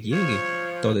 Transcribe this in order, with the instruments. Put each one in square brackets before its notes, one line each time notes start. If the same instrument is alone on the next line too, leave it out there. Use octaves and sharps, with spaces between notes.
[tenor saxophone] F3 [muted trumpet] C#5